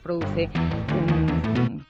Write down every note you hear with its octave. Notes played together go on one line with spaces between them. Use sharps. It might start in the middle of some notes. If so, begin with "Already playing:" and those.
G1
E2
A1
D2
D#2
E2
A2
B2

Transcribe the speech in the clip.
produce un, un